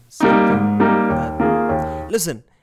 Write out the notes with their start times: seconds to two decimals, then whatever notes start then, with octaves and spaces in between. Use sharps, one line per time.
0.20 G3 A#3 D#4
0.50 G#2
0.80 G3 A#3 D#4
1.10 D#2
1.39 D#3 A#3 F4 G#4
1.69 D#2